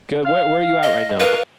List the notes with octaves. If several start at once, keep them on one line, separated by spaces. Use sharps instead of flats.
F5
D#5
F2 A#4 B4 F5